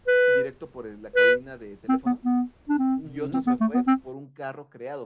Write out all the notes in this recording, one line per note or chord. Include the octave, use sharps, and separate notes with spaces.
B4
B4
C4
B3
B3
D4
C4
C4
B3
A3
B3
C4